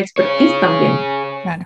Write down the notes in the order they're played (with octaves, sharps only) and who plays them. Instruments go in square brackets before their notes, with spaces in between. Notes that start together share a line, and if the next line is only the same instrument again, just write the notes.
[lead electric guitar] G#4 C#5